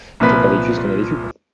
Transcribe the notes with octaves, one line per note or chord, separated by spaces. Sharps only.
C2 A#2 F3 B4 B6